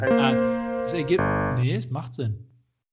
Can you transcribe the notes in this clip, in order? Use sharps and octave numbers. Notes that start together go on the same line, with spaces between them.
A#3 C5
G1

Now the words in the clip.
Heißt, ah, es ergibt, nee, es macht Sinn.